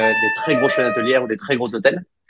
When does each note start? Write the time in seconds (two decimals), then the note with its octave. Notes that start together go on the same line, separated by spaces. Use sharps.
0.02 A5
0.44 D#5
0.56 D5
0.70 D#5